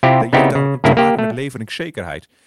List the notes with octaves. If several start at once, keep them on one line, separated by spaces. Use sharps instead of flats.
C3 C4 E4 F4 G4
C#3 B3 C4 D#4 E4 G4
C#3
G2 C#3 A#3 E4
A#3 G4
A3